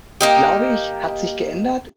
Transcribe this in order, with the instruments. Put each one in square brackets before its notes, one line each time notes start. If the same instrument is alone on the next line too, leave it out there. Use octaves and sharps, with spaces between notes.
[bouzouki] A#3 D#4 G4